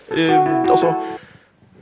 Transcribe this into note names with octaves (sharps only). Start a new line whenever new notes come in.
A4
F#4
E4
F#4
A4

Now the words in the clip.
Uh, altså